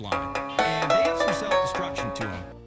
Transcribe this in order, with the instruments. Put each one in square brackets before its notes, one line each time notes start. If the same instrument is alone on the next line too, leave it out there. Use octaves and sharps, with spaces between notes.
[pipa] C#3
C#3
A3 F#5
C#3
E5
E3
D5
C#3
F#3 C#5
C#3
C#3
C#3